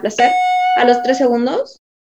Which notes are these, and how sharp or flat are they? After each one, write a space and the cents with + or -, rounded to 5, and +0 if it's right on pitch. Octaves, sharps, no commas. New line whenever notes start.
F#5 -20